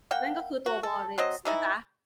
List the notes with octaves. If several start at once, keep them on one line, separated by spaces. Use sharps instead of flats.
A#3 F#5 G5
F#4
A4
F#3 C4 C5 D#5
E3 D#4 E4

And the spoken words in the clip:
นั่นก็คือตัว w a r i x นะคะ